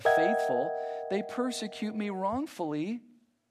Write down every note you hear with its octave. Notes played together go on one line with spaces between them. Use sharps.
A#4 D#5 E5 F#5 G5 G#6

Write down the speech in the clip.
faithful. They persecute me wrongfully.